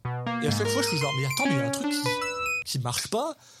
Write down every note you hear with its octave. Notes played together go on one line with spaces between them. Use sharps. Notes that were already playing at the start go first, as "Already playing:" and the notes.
B2
A#3
G#2
A#4
D#7
C6
D7
C#4
D4
B4
E6
D#7